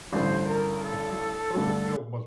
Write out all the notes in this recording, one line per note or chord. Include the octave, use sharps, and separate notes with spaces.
A1 G2 D3 C5
A#4
A4
G2 D3 A3 D4